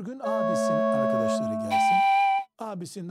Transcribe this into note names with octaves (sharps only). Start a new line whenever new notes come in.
A3 C#5
G5 B5